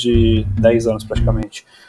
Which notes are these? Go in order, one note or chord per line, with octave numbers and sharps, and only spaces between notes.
G2
G#2
A2
B2
A#2